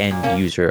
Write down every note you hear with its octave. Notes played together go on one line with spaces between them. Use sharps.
A#2
A#3 C#4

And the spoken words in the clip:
end user.